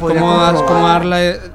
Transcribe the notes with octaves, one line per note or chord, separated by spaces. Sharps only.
A#3 A#4
C5
A#3
C5
G#4
G#5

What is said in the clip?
cómo, dar- cómo darle,